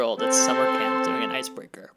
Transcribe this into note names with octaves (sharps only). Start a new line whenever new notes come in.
C4 A4 C6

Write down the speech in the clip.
old at summer camp doing an icebreaker,